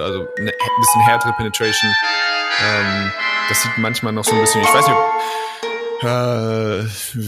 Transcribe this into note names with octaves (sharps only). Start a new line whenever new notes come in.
B4
A#6
B5
G#5
F6
G5 A5
D#4 G#4 F5
C#4 D#4 A4 B4 G5 G#5
E5
G3 G#3 B3 D4 E5 C6
D#4 A4 A#5
F5 C6 C#6
A4
A#4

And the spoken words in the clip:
also ein ne, bisschen härtere Penetration. Ähm, das sieht manchmal noch so ein bisschen. Ich weiß nicht, ob äh,